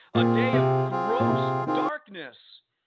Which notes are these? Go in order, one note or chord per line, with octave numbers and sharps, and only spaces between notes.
A#2 C4 F4 G#4
C3
C4 F4 G#4
A#2
C3
D#3 C4 F4 G#4